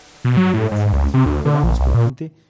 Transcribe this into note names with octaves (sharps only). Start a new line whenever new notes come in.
B2
F#3
A2
G#2
C#2
C3
D2
D3
A#1
C2
A#2